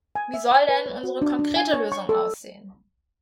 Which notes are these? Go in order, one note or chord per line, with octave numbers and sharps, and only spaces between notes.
G#5
E5
C#6
B4
C#5
F#4
D4
D4
G#5
C#5
C#6
A4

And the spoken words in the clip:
wie soll denn unsere konkrete Lösung aussehen?